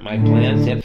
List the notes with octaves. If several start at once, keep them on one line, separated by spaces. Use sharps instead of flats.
A2 D3